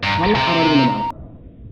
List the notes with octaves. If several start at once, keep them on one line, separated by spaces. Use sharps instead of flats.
G2 A#5
C3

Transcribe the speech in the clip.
hala cararina macnaha